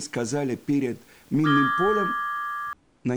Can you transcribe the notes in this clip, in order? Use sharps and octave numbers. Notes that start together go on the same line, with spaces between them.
D6 D#6 F6 G#6 A#6 G7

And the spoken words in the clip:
сказали, перед минным полем на